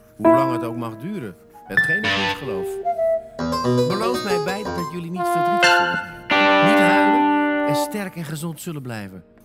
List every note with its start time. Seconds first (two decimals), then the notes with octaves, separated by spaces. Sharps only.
0.25 E4
1.77 A6
2.05 G2
2.43 G4
2.84 F5
2.96 E5
3.39 E2
3.52 C5
3.64 B2
3.78 B4
3.90 F3
4.02 F#3
4.14 D#4
4.30 G#4
4.48 B4
4.65 F2
4.78 C6
5.18 F4
5.63 C5 A5 F6 F#6
6.31 D4 G4